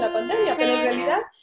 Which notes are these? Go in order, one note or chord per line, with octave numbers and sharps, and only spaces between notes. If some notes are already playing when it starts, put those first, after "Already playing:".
Already playing: F4
D#2 D3 F3
D#4
G2 F3 F4